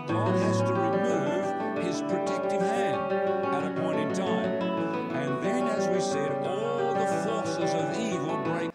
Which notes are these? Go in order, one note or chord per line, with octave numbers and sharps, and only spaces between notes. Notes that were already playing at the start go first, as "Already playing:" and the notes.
Already playing: E3 B3
A2
F#3
A2
C#4
G4
G3
E3
D4
G4
A3
D3
E4
G3
C#4
G3
G4
G3
C#4
G3
F#4
C#4
F#3
B2
A3
F#3
A3
F#3
E4
E3
B3
E3
F#4
G3
C#4
G3
G4
C#3
G3
C#3
C#4
G4
G3
E3
C#4
E3
G3
E3
B3
F#4
A3
E3